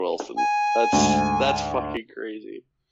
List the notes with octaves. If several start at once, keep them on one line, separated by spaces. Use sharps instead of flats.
G#5
D2 G#2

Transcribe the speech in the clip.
Wilson. That's that's fucking crazy.